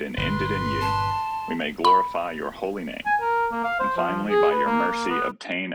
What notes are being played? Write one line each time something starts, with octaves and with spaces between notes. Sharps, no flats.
G1 A#2 D3 B4 C6
A5
B5
G#5
A#4
A#3
F5
C5
F3
G#4
B4
A#3
A#3
B3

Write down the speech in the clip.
and ended in you, we may glorify your holy name and finally, by your mercy, obtain